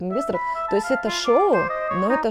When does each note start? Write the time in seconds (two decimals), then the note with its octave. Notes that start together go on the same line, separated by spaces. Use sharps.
0.11 E5
0.34 B5
0.54 E5
0.68 A5
0.83 F5
1.06 F4
1.25 D6
1.53 C5
1.70 D#5
1.90 C#5
2.09 D#4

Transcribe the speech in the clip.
инвесторов. То есть это шоу, но это